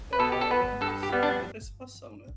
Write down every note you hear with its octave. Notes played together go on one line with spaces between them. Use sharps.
B4
B2 A4
G4
A4
B3 B4
G2 A4
G4
G3 B3
D4